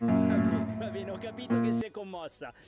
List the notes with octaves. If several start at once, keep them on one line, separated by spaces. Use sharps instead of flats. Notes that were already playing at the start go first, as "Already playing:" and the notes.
Already playing: A#2
F#2
A2
A#2